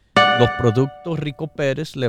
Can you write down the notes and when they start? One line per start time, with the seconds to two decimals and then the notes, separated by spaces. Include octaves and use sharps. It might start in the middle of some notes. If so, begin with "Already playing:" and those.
0.16 D5 F#5